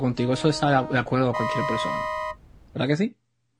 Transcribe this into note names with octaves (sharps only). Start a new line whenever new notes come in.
D#4
D#5 B5 C6